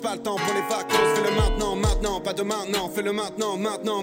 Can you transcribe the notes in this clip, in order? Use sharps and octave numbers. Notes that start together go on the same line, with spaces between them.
C#4 F#4 G#4 A#4
D#3 A3 E4 F#4 A4
B4 F5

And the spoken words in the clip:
Pas le temps pour les vacances, fais-le maintenant, maintenant. Pas de maintenant, fais-le maintenant, maintenant.